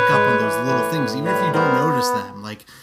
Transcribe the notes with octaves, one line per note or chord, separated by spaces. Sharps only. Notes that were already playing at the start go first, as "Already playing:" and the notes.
Already playing: B4 C#5
G#3
E3
A2
A2
G3 B4 C#5
B3 A#4 C5